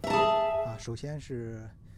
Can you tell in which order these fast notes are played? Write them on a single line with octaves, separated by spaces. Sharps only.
E5 A#5 A5 G#4